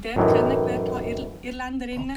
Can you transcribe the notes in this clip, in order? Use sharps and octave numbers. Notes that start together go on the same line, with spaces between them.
F#2 A2 D#3 E3